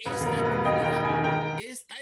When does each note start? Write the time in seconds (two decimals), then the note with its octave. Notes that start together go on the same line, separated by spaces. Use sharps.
0.06 E1 B4
0.21 D#2
0.26 A#4
0.36 E1
0.45 B4
0.50 E1
0.65 D#2 D#5 G5
0.80 D#3 G5 A#5
0.94 E1
1.04 D#3 G#5 B5
1.24 D#3 G5 A#5